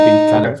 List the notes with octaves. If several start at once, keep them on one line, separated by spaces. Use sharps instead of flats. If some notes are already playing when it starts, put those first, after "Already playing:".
Already playing: D#4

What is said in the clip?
be kind okay.